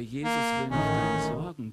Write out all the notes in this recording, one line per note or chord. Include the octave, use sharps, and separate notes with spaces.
A#3
A1 A2 D#3 C#4